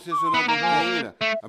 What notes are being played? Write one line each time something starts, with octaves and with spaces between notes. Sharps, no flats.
D6
C#6
C6
B3 B5
A#3 A#5
G#5
A3 E5